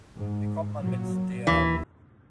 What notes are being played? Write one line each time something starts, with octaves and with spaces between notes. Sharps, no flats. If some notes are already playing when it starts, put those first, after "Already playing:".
G#2
A#2 F#3
D#2 E3